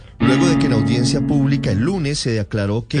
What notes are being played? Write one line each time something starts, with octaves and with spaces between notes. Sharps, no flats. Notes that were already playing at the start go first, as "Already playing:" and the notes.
A#2 C#3 A3 C#4